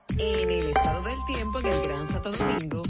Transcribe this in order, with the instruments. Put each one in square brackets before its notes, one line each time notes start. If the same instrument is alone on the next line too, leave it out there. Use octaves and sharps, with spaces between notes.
[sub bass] C2 [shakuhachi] A4
[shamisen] G5 [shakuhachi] C6
[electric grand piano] G4 C#5
C2 D3 G#4